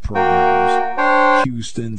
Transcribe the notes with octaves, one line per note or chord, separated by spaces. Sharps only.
A#3 F#4 G5
D4 C5 C#5 G5